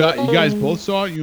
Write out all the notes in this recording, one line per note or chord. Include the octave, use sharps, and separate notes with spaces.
C#4
A#3
G#3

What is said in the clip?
got, you guys both saw it. You